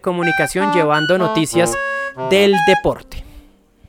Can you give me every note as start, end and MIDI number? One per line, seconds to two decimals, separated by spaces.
0.23 0.45 79
0.60 0.82 62
0.93 1.10 90
1.19 1.39 57
1.52 1.72 46
1.72 2.08 73
2.17 2.31 48
2.32 2.45 44
2.53 2.76 80